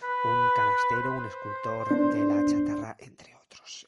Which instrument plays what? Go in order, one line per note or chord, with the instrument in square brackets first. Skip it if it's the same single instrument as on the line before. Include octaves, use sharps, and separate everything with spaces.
[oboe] B4
C5
[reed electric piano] B3 D4